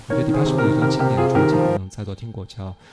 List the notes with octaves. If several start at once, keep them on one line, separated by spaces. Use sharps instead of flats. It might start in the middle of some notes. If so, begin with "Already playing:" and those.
D#3 A#4 C#5
D#3
G#4 C5
C3
G4 A#4
D#3
C3 G4 A#4
C3 G4 A#4
C3 F4 G#4
D#3 G4 A#4
F3